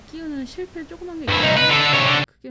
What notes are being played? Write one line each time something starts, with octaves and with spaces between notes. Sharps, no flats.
G2 E4
C2 D#4
B4
D3 A4
C3 C#5
D3